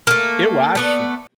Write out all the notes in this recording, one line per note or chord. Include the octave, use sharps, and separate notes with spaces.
A3 A#3
A3 B3 D5